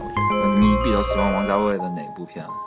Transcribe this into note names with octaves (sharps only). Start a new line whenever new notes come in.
G#2 C6
G#3 C5 E6 D7
A#1 C#6 C7
D#6
F#6 D7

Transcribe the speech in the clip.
我觉得呃你比较喜欢王家卫的哪部片？